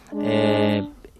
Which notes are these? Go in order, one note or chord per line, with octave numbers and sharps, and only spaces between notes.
G#3 D4